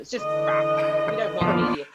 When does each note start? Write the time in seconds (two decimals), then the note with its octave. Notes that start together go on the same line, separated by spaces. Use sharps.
0.18 D3 E3 D#5
1.41 F3 A#3 B3 D5